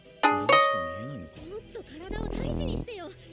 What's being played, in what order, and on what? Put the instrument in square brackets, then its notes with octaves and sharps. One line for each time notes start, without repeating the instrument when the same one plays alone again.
[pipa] D4 G#4
C#5 D#5
[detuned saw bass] E1